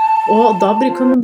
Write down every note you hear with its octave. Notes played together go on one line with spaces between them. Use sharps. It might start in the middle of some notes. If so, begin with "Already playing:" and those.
Already playing: A5
F4 C5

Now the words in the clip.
Og da kan man